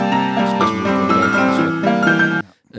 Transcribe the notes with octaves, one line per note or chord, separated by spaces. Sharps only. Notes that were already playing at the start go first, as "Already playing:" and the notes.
Already playing: C3 G3 A#3 G5 A5
C3 A#5
G3 A#3
A2 D6
G3 C4
A2 E6
F6
G3 C4 F6
E3
G3 A#3
F6
E3 G6
G6